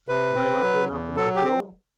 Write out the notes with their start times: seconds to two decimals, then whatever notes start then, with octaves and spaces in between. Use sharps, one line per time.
0.08 C3 B4
0.35 C4
0.62 F#3
0.90 E2
1.16 F#3 A4
1.36 G4
1.45 C4